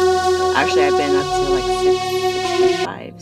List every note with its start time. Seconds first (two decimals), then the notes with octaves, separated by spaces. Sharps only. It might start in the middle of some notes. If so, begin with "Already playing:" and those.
Already playing: F#4
0.24 F#4
2.45 F4